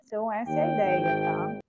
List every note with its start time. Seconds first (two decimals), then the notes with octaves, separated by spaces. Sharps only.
0.47 D#2 G5
0.82 G#1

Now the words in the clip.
Então essa é a ideia, tá?